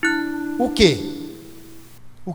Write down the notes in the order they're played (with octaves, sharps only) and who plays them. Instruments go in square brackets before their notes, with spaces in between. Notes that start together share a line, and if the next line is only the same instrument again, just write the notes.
[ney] D4 [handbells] E4 F#6